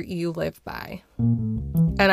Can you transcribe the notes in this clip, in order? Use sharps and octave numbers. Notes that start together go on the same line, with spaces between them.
A#2
A2
C#2
E3
C2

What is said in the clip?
you live by. And